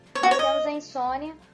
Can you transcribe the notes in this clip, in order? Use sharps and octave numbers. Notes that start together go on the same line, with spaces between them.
C#5
F#4
C#5
D#5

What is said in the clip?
Nós temos a insônia,